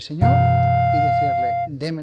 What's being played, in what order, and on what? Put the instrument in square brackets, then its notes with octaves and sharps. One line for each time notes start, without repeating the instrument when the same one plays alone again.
[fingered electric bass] F#2 B2 E3 [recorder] F5